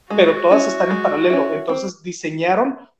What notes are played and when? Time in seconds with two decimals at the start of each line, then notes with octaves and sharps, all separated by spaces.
0.10 G#3 F#4
0.51 C#4 E4
0.91 G#3
1.30 C#4 E4
1.69 C4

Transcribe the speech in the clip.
pero todas están en paralelo. Entonces diseñaron